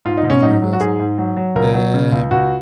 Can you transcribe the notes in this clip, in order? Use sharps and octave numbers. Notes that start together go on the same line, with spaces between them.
G#2 F4
D#4
G#2
C#4
F#3 D#4
F#3
F#4
G#2 G#4
G#2
F#3
F#3
C#2 A#4
F#3
C#3
C#2
C#2 F#4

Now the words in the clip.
Que banda maravilhosa. É,